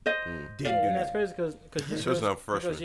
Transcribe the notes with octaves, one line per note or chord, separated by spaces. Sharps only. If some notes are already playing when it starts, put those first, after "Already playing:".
C5 D#5
D5 F5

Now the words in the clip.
Mm. didn't yeah do and that's crazy because because Especially not because freshmen.